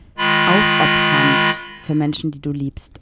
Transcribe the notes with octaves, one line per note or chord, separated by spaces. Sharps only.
D#3 G#3 F4 B5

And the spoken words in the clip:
aufopfernd für Menschen, die du liebst.